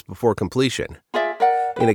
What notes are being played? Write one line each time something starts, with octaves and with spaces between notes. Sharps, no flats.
F4 G#4 D5 E5
A#4 D5 F#5
B4 G5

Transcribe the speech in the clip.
before completion. In a